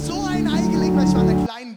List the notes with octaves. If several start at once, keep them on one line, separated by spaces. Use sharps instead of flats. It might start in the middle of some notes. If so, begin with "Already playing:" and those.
Already playing: D2
D3
A3
F#3
D2
F#3
D2